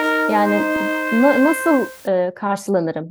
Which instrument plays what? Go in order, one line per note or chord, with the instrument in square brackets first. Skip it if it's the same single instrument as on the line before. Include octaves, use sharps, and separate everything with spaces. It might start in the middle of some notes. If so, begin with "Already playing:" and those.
Already playing: [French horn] D#4 [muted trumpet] A#4
[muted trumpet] C5